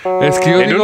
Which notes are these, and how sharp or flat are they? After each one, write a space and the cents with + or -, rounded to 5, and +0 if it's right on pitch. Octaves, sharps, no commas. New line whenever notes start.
F#3 -5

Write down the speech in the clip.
Es que yo en digo...